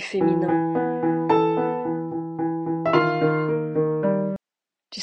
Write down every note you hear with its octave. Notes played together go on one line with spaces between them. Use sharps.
E3
E3
B3
E3
E3 A4 A5
B3
E3
E3
E3
E3
E5
D#3 F4 F5
D#3
A#3
D#3
G3